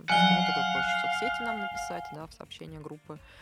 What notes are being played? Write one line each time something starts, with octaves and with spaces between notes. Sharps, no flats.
F3 F#3 F5 F#5 G#5 G7